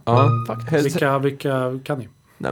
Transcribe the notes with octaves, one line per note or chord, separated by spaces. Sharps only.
A#2 D#6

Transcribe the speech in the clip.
ja. Faktiskt. Hells, Vilka, vilka kan ni? nej